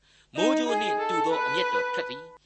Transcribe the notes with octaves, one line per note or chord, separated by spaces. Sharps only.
D#4
G#4
A4
B4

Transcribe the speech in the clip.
မိုးကြိုးနှင့်တူသောအမျက်တော်ထွက်သည်